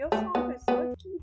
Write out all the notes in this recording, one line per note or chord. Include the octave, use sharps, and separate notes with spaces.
A3
B3
B3